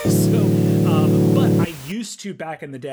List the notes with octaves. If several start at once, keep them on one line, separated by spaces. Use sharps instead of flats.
A2 D3 E3 F#3